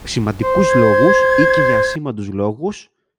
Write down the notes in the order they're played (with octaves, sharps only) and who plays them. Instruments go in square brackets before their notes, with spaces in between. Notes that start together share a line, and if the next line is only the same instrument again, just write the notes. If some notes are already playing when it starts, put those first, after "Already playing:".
[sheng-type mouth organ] C5
[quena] G#6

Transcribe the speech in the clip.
σημαντικούς λόγους ή και για ασήμαντους λόγους